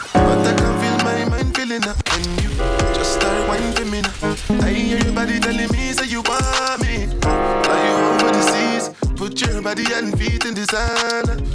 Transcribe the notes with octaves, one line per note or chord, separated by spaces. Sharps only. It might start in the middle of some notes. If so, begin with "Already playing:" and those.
G#2 F3 D4 G#4 C#5 F#5
E4 F4 G4 G#4 B4 C#5
D#3 G#3
G#3 B3
G#2 D#3 F3 G3 D#4 F#4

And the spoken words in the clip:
but I can feel my mind feeling up. When you just start whining for me now, I hear your body telling me say you want me. Fly you over the seas, put your body and feet in sand.